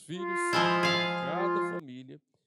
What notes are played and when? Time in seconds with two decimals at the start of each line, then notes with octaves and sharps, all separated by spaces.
0.13 F4
0.53 F3 G#3 E4
0.83 G#4 F5
1.35 F4